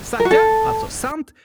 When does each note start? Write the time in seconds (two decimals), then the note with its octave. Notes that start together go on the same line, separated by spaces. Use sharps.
0.20 A#4
0.25 F#4
0.31 A4